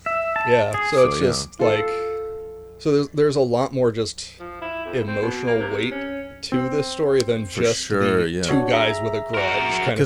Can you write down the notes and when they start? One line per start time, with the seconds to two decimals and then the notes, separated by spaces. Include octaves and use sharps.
0.06 E5
0.36 A5
0.74 G#4
0.98 D6
1.59 F4 A4
4.40 F3
4.61 E4
4.85 F2
5.08 C4
5.22 B2
5.47 A#3
5.59 C3
5.91 C#4
6.52 C4
8.49 D4 F#4 C#5
8.73 G#4 E5 A#5
9.34 F#4 A#4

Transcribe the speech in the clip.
yeah, so, So, it's yeah. just like, so there's there's a lot more just emotional weight to this story than For just sure, the yeah. two guys with a grudge kind of.